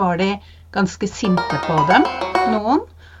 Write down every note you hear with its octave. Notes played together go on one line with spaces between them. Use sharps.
D5
A#4
D#4
D#3
B5
F#5
C4
F#3
F#4